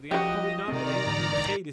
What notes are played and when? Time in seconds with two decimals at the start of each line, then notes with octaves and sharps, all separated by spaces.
0.11 F3 F#4 G4 D#5
0.68 C3 D#3 C4 D5 A#5
1.07 G#2 D3 E3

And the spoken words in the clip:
دیگه. خب اینا هم خیلی